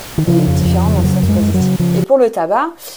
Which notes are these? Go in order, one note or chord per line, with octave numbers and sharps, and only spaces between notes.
D#3
C#3 F3
F2
F2
C#3
F3
C#3 F#3
F#2
G#3
F#2
F#3
C#3
C#3 F3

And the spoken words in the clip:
mais différent dans le sens positif. Et pour le tabac,